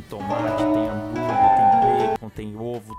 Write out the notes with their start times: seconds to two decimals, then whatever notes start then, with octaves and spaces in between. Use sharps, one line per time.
0.20 C#4
0.29 D4 C#5 D#5
0.37 D#4 F5
0.44 E4 E5 F#5
0.58 D#4 E5 F#5
1.16 E4
1.29 C4 F#5 G#5
1.43 G5 A5
1.52 F#5 G#5
1.62 G5 A5
1.72 A#3
1.82 G#3
2.00 A3